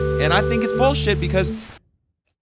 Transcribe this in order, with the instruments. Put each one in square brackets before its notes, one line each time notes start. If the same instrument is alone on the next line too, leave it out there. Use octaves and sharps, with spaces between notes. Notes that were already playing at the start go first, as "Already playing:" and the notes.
Already playing: [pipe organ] D2 D3 G4 B4
D2 D3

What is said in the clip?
And I think it's bullshit because